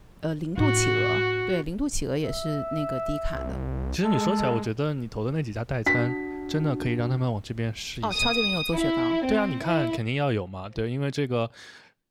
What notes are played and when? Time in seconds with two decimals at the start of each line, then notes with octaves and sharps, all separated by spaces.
0.58 A2 D4 F#4
2.24 E5
3.33 C2
4.04 G#3 A4
5.86 D4 F#4 B6
8.12 D#6
8.74 E4
9.26 C4
9.64 E4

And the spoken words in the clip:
呃零度企鹅，对，零度企鹅也是那个低卡的。其实你说起来，我觉得你投的那几家代餐，真的可以让他们往这边试一下。哦，超级零有做雪糕，对啊，你看肯定要有嘛，对，因为这个